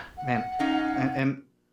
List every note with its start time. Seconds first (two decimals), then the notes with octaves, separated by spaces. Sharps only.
0.17 F#5
0.59 C#4 D#4 F5